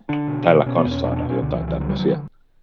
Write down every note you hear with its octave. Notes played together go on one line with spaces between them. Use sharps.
D3 D4
B2
B2
B2 C#4
B3
E2
C#4
B2 D4
C#4
D4
B2
C#4
C#2 D3
E3
C#2
E3
D3 F#3
G3
D3 F#3
E3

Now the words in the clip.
Ja tällä kanssa saadaan jotain tämmöisiä